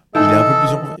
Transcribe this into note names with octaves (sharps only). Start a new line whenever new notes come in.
D#3 E3 C4 A4 D#5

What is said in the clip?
Il est un peu plus en confiance.